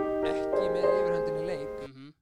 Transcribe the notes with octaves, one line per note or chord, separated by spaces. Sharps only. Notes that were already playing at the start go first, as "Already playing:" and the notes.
Already playing: D#4 G4
G4 A#4
G#4 C5
G#4 C5